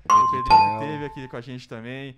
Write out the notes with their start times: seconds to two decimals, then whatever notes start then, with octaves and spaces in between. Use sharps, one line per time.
0.10 C6
0.50 A5